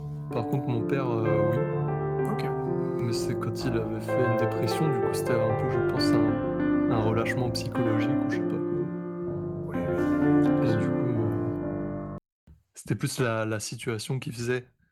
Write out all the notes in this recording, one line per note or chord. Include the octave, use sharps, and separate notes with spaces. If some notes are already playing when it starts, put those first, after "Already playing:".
Already playing: D2
D3
F3
D2 C5
A4
D2
G4
C3 G4
F3
A1
A1
A2 C5
C5
A4
F3
A4
G4
G1 A4
C5
G1 G4
F4
G2 D4
C4
F3
D4
A1 C4
A1
C4
A2 D4
F3
F3
G1
F2 C4
F4
D4
F4
D3 D4
C4
C4
F3 D4
G1
G2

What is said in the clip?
Par contre, mon père, euh, oui. ok. Mais c'est quand il avait fait une dépression, du coup, c'était un peu, je pense, un, un relâchement psychologique ou je sais pas quoi. Oui, oui. Et du coup, euh, c'était plus la, la situation qui faisait